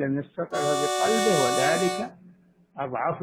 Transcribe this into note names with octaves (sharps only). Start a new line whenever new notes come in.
F#4 D5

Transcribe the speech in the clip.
لم يستطع فبقلبه وذلك أضعف